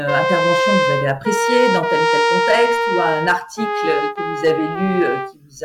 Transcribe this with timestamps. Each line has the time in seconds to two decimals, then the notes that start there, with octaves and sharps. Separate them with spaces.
0.09 C5
1.26 A#4
1.84 A#4
3.58 G#4
4.17 G#4
4.46 G#4
4.75 G4